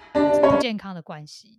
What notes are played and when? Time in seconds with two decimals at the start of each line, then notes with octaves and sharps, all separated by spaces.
0.15 D4 D5
0.43 C#4 C#5